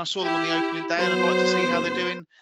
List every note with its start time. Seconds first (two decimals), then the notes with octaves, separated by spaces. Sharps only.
0.21 E4 G4
0.99 F#3 B3 C5
1.68 F#1